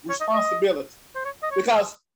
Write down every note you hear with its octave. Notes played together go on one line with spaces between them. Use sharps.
C#5
D#5
D#5
C5
C#5
D#5
C#5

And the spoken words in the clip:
Responsibility, because